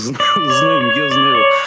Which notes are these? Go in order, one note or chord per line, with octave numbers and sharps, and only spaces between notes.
D5
C#5
C#5
D5
C#5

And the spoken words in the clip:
знаем, я знаю